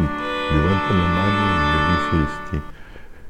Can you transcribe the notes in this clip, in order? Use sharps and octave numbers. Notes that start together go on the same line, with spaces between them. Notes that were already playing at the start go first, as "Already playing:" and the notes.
Already playing: F#3 A3 D4
B4
A4